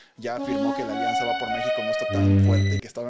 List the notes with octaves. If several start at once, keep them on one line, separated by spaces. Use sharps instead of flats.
C#4
F#5
D#5
G2
B6